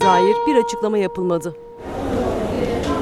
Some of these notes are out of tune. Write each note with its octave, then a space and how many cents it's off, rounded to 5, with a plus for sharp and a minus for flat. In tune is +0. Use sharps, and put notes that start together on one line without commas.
A#4 +15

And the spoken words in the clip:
dair bir açıklama yapılmadı.